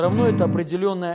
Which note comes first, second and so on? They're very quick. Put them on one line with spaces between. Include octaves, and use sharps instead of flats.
C3 G#2 B3 D#3 G3